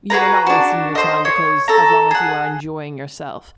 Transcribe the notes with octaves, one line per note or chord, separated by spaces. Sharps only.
F#4 G#4 B4 A#5
D4 F#4
C5 D#5
C#5
A4 A#5
G#4 F#5